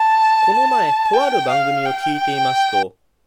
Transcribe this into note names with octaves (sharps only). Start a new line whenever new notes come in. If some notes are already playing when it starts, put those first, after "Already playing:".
Already playing: A5
G5
F5
G5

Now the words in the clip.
この前、とある番組を聞いていますと、